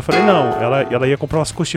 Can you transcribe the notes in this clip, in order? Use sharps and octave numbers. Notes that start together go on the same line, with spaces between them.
A2 A3 F#4 G#4 A#4